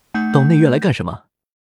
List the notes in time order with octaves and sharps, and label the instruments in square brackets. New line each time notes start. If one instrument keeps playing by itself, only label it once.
[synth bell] A3 G6